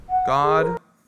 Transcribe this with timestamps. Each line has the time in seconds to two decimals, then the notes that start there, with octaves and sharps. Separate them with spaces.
0.09 F#5
0.42 G#4
0.58 C5
0.62 A#4